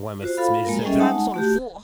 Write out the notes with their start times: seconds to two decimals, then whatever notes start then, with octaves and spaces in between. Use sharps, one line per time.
0.22 F4 F#4 C5
0.37 F4 A4 F5 B5
0.65 G#3 A#3 A#4
0.85 G3 C#4 G#4 A4 D#5 E5
0.99 G#3 D#4 F#5 A5
1.34 A3 F#4 G4